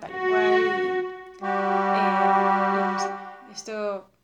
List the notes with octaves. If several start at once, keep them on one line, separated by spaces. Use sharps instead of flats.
F#4
G3 F#4 G4